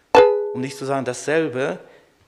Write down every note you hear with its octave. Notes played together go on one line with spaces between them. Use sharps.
G#4 B4 A5